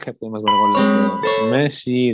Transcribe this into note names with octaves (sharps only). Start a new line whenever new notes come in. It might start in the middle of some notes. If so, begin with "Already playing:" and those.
B5
G#3 C4 C#5
A4 C5 C#5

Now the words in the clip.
que pudimos ver goles de Messi,